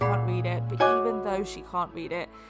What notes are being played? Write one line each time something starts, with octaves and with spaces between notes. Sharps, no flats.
A#2 G#4 F#5 B5
F#4 C#5 D#5 G#5 D6